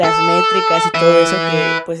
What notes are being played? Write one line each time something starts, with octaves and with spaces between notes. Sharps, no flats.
A4
B4 E5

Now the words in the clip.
las métricas y todo eso que pues